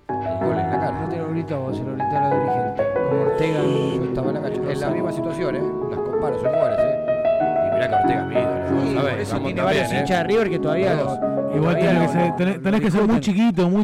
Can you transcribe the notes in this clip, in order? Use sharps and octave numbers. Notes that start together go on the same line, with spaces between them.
G#1 G#5
E5
F#2 E3 E5
F#5
G#1 G#5
F#2 E3
G#1
F#2 D#3 G#3 D#4
G#1 G#5
G#5
F#2 D#3 G#3 D#4 B4
F#5
C#2
C#5
C#3 E3 G#3 B3 B4
A4
C#2 A4
B4
C#3 E3 G#3 B3 F#4
A4
E1 F#4
F#4
E2 D#3 G#3
G#4
E1 F#4
E2 D#3 G#3 E4
E4
E1 E4
F#4
E2 D#3 A3
F#4
E1 G#4
G#4
E2 D#3 A3 A4
B4
E1 D#5
E5
D#5
E5
D#2 D#3 D#5
E1 D#5
E5
D#2 D#3 F#5
E5
F#2 E5
F#5
C#3 F#3 C#4 E4
F#2 D#5
C#3 F#3 C#4 E4
G#1
F#2 D#3 A3 C#4
G#1 E5
G#5
F#2 D#3 A3 C#4 F#5
F#5
D#2 G#4
F#4
C#3 G#3 C#4
E5
D#2 D#5
F#5
C#3 G#3 C#4 D#5
C#5
F#1 G#4
E5
E2 B2 G#3
G#5
G#5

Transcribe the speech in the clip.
el gol en la cara. No te lo gritó a vos, se lo gritó a los dirigentes. Como Eh, Ortega en Yo estaba en la cancha. En, la misma situación, ¿eh? Las comparo, son iguales, ¿eh? Y mirá que Ortega es mi ídolo, y vos Sí, lo sabés. por eso Ramón tiene también, varios ¿eh? hinchas de River que todavía Los Igual todavía tenés lo- que ser, tenés, lo- tenés lo que ser muy chiquito, muy